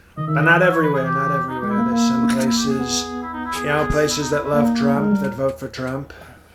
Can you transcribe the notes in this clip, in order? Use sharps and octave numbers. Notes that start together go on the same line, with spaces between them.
D#3 D#5
D#3 E5
D#3 D#5
E3
E5
C#5
B4
G#4
G4
D#4
G#3 G4
E4
A#3
A#3 E4
D#4
E4
G4
G#4
B3
E4
D#4
E4
G#4
G#4
E4
D#4
E4
E4
A#3 E4
D#4
G4
A#4
G#3
G3